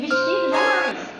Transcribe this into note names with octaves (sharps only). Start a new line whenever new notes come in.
C5 F6
D4 G#4 C#5 G#5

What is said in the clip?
vestido jamais.